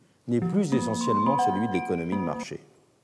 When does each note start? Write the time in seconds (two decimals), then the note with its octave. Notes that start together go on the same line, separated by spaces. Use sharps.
0.42 F3
0.72 A#3
1.01 C6
1.26 A#3
1.39 F#5
1.75 D7
2.12 A#3